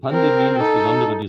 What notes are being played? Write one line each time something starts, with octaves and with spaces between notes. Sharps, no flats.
C4 A#4
D#4 A4